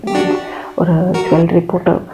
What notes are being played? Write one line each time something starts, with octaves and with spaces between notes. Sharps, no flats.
G4
D4 F#4
F#4 A#4